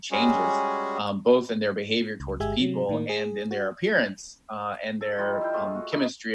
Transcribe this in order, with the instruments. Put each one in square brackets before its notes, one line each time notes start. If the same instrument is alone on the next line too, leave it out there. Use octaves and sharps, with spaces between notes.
[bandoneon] G3 G#3 C#4 F#4 G#4
[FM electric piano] C#2
G1 G#3 G4 E5 G#5
C3 F#3
A2 D#3 A#3
G#4
F#4
[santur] A4
F3 G3 D#4
E4 F5 G5
A3 F4 G#4 A5
F#4
D#4 E4 A4 D#5